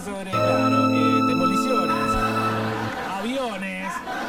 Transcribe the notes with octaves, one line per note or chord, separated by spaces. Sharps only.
A2 C4 D#5 E6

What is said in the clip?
sobre, claro, eh, demoliciones, aviones,